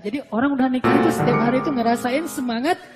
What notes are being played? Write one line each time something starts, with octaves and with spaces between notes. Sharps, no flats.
C2 A#2 A3 C4 F#4 A4
A#1 D3 D#3 G3 F#5
G#3 C4 A#4 D6 C#7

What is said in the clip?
Jadi orang udah nikah itu setiap hari itu ngerasain semangat